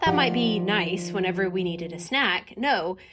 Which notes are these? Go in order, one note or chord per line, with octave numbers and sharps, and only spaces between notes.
D#3 F3 G4 D5 F#5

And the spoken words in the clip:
that might be nice whenever we needed a snack, no,